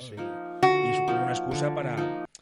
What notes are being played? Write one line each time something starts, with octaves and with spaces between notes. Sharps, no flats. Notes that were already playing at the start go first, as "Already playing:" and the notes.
F3 A#3 D#4
D3 F#4
F3 A#3 D#4
D3
F3 A#3 D#4